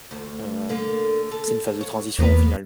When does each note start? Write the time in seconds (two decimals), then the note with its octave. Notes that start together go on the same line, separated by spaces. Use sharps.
0.11 D2
0.69 D3 A#3
1.31 A4
1.81 C#5
2.19 E2 A#3 B3 B4